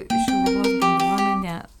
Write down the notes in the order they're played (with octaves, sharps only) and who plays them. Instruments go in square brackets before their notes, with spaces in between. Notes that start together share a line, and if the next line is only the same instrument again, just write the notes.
[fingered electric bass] A#3 [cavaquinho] G5
[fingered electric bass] C4 [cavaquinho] G5
[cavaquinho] A#4
A#4
G4
G4
G4